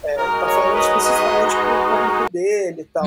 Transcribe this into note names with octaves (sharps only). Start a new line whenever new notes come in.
G#3 D#4 F#4 A#4
A#4 C#5
B4 D#5
B4 D#5
G#4 B4
A#4